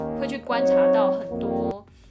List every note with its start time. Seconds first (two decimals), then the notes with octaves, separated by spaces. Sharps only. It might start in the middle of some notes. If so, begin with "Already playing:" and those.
Already playing: D#2 D#3 A#3 C#4
0.50 F#3 C4 D#4 F#4 C#5
1.29 F2 D#3 A#3